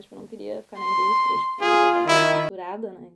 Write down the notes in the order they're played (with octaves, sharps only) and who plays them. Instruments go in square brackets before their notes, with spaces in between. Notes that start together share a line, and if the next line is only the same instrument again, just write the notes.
[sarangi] C6
[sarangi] F4 [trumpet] G#4
[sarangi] D#3 [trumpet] E4